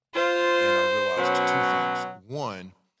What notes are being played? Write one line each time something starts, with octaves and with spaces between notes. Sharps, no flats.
F4 C5
B2 F#3 C#4